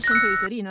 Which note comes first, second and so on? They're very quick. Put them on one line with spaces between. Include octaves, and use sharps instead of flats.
A#6 F#6 E6 C#7